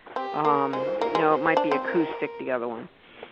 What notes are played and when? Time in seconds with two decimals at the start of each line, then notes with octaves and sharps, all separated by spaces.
0.16 C4 G4
0.44 A#3 A#4
0.73 G#3 C5
1.01 A#3 A#4
1.15 G#3
1.29 C5
1.57 D4
1.71 C4
1.85 A#4